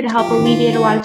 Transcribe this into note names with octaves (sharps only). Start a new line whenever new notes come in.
F3 G4
E3
D#3
E3 F4
F#4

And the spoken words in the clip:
to help alleviate a lot of